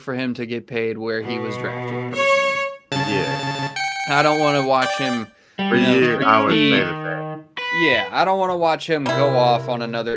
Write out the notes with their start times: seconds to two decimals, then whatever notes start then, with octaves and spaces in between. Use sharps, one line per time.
1.21 B2
2.13 C#5
2.92 C#3 A5 A6
3.76 G5 C#7
4.82 D5 G5
5.59 G3
6.02 D#3
6.22 C#4
6.51 A3
6.75 D#3
7.58 B4 B5
9.06 C3 G3 E4 A#4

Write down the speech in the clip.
for him to get paid where he was drafted personally. Yeah. I don't want to watch him For you know, you, I would say the same. Yeah, I don't want to watch him go off on another